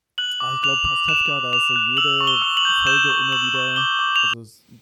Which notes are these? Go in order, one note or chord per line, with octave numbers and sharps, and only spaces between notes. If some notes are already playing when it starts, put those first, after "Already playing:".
F#6 F#7
D6
F#6 F7
D6
F#6 E7
D6
D6 F7
F#6
E6 F#7
C#6
G7
E6
F#7
G6
G6 E7
C#6
C#6 F#7
C#6
D6 G7
D6
F7